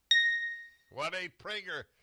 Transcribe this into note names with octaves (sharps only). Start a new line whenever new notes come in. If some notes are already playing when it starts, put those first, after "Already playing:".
A#6